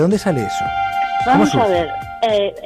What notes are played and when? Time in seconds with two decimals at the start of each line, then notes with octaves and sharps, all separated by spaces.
0.21 F5 G5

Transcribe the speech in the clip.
dónde sale eso? Vamos ¿Cómo a ver, eh,